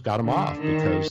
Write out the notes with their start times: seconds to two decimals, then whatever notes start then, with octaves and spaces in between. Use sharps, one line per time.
0.25 D3
0.59 D#3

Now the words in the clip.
got them off because